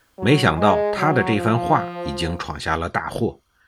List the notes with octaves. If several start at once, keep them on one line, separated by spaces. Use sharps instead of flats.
F#3
G#3
F#3
F3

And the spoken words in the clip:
没想到他的这番话已经闯下了大祸。